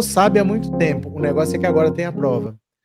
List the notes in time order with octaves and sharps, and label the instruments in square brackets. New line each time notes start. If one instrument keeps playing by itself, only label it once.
[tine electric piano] C#2
C#3 F3 C4
C#2
C#3 F3 C4
F#2
F3 C4 F4 A#4
F#2
F3 C4 F4 A#4
C#3
F3 G#3 C#4 G#4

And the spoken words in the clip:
sabe há muito tempo. O negócio é que agora tem a prova.